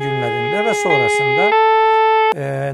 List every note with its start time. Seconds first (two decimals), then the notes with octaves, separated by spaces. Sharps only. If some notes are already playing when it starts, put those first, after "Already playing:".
Already playing: G#4
0.90 G#4
1.52 A4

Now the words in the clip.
günlerinde ve sonrasında e,